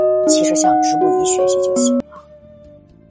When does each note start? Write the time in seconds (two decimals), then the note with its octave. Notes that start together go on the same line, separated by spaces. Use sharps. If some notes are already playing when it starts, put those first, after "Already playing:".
Already playing: F#4 D#5
0.27 D#4
0.64 F#5
1.01 F#4
1.39 C#5
1.76 B3